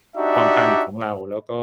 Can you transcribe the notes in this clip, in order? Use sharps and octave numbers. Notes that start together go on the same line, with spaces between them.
D4 D#4 F#4 G4 D5 E5